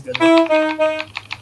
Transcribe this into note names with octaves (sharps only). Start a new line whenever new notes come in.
E4
D#4
D#4